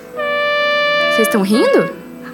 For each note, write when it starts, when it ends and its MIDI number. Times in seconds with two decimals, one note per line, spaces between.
0.18 1.40 74
1.53 1.90 73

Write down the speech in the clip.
Vocês estão rindo?